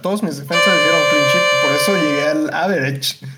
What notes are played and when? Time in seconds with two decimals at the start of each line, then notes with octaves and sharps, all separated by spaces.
0.49 C5 D5